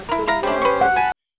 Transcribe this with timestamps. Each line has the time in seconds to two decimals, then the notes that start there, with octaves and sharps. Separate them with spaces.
0.09 E4 A#4
0.27 E4 F5 A#5
0.43 G3 C#4 D4 G4 C5
0.62 B4 C#6
0.81 F#5
0.96 G#5 A5 B5